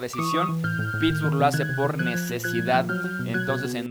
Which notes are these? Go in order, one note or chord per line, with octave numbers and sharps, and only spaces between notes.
D6
E3 C#6 D#6
E3
E3
A2 F6 G6
A2
A2
D#3
D#3
C3
D#3 F#6 G#6
C3
D#3
F3 F#6 G#6
F3
A#2
F3 F#6 G#6
A#2
F3
F#3 F6 G6
F#3
B2
F#3 F#6 G#6
B2
B2